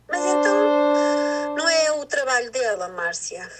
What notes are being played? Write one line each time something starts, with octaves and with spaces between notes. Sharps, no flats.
D4 C5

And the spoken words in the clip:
Mas então, não é o trabalho dela, Márcia.